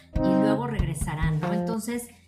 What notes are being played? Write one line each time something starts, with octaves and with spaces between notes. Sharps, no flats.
C#3 C4 D#4
C#3
C#3
D#3
F3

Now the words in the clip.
y luego regresarán, ¿no? Entonces,